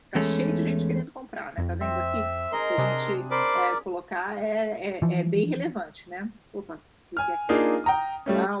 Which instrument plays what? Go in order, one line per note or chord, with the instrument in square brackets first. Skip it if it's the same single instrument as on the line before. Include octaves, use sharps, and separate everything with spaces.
[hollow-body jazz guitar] E2 G#3 A3 C#4
[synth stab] F2
[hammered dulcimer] C4 [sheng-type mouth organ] E5
[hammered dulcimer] D#4 G#4 [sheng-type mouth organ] A#4 C6
[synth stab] C3 [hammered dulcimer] D4 G#4
[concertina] A#4 D5 [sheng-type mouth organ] C5 B5 D6
[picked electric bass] E3 F3
[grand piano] G#5 F6
A#3 D4 D#4 F4 G#4
G5 A#5 D#6
G3 A3 C#4